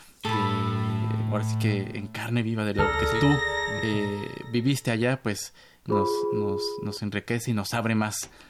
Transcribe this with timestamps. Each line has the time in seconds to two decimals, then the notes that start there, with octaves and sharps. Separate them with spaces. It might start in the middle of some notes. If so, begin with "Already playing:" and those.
0.25 A2 A4 B5
2.79 D2 G#4 A4 D5 A#5 F6 A#6
5.89 F4 G#4 C5 B5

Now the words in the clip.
de, ahora sí que en carne viva de lo que Sí. tú eh, viviste allá, pues nos, nos, nos enriquece y nos abre más